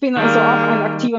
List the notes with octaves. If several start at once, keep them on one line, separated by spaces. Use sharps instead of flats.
D#3 G3 G#3 A#3